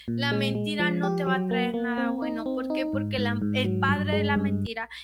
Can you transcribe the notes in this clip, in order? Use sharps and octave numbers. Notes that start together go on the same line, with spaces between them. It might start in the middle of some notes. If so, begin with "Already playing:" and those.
A#2
G#3
G#3
F3
G4
F#3
A#3
A#3
C4
D#4
C4
D#4
G#2
G#2
G#2
F#3
G2
G#3
G2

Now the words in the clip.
la mentira no te va a traer nada bueno. ¿Por qué? Porque el padre de la mentira